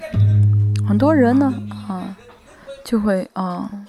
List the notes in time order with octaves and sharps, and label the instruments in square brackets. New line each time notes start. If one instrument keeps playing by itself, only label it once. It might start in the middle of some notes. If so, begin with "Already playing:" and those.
[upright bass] G#2 G#3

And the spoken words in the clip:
很多人呢啊，就会啊